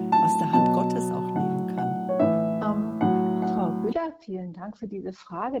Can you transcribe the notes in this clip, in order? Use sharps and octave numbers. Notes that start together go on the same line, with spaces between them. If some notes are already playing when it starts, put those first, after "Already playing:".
Already playing: A2 F#3 F#5
A5
B2 F#3 A5
A2 F#3 F#5
F#5
C#5
A2 E3 E5
A2 F#3 F#5
F#5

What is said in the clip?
aus der Hand Gottes auch nehmen kann? Ähm, Frau Büller, vielen Dank für diese Frage.